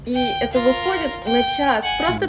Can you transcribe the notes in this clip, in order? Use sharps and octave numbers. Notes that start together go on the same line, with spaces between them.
G5
F4 A#4
G5
F#5 G#5